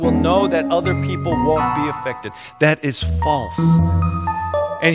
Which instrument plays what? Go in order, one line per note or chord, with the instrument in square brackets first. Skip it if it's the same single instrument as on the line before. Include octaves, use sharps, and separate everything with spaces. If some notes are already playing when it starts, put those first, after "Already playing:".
[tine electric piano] E2 G#3 B3 C#4 D4
C#4 D#5
F#2 C#3 D#6 C7
A#1 B3 A#5
F#5 A5 B5 C#6 D#6 E6
[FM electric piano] E2
A#5
E3
F2
D#6
A5
D5